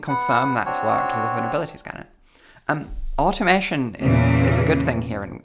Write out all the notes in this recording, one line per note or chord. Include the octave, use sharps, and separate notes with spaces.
B3 F#5
C4 D4 F#4 C#5
E2 A#2 C#3 E3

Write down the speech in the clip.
confirm that's worked with a vulnerability scanner. Um, automation is is a good thing here, and